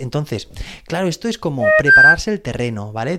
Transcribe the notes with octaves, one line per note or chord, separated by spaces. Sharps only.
D#5
G6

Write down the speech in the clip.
Entonces, claro, esto es como prepararse el terreno, ¿vale?